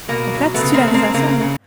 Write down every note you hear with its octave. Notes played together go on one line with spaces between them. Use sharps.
B2 A#3
F#3
A3 B3
C#3
A#3 C4
A3
A#3 C4
C#3 A#3
C#3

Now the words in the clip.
Donc la titularisation, là,